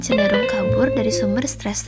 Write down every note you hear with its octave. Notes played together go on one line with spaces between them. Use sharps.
C5
D5
B4
C5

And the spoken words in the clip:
cenderung kabur dari sumber stres